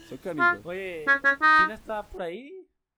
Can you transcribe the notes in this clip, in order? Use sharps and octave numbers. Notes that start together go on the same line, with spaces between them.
F4
C#4
C#4
D#4